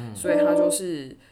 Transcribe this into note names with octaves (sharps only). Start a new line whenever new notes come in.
D4 D#4 B4 D5